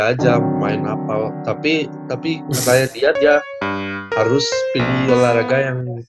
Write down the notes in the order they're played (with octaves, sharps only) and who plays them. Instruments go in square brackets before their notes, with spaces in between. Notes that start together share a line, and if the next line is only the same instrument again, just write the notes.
[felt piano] D3 D#3 F#3 C4
[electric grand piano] C#5
G2
A#4
C5
A#1
B3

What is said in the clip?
aja mau main apa. Tapi tapi katanya dia dia harus pilih olahraga yang